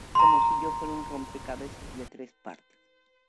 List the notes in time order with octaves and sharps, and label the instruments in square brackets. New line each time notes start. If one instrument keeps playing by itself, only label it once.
[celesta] A#5 C6